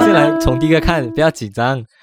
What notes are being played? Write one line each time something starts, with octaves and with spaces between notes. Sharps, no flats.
E4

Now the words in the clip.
我们先来从第一个看，不要紧张。